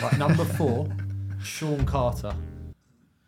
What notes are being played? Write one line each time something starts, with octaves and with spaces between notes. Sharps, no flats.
G2
B1 E2
E1 D#2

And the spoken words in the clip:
Right, number four, Shawn Carter.